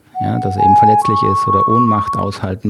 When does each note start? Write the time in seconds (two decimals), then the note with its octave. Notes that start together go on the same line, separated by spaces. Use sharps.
0.15 F#5
0.58 G#5
1.03 C#6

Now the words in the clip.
ja, dass er eben verletzlich ist oder Ohnmacht aushalten